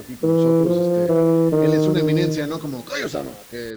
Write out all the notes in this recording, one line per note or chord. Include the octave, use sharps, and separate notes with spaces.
E3
F3
E3
D#3
D#3